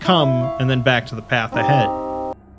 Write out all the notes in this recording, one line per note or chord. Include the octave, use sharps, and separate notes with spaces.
E4
F5 C#6
C4 D#4 G4